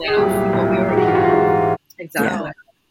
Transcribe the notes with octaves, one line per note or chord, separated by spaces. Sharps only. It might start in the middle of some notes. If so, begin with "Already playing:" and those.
G#4
C2 A#2 F#3 G4
C2 A#2 F#3
G#2 E3 G#3 G4
F#4
F4
F#4
G#2 E3 G#3 F4